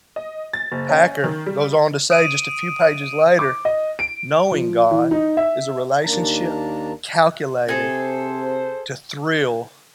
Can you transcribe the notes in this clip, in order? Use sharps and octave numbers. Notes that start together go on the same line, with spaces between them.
D#5
A6
F#1
C#4
D#3
G3
D#6 D7 D#7
D6
D#5
D7
F3
E3
D#4
E5
D#2 D#3 A#3 D4 A5 A#5
C3 G#4 A4 C5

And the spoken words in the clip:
Packer goes on to say just a few pages later knowing God is a relationship calculated to thrill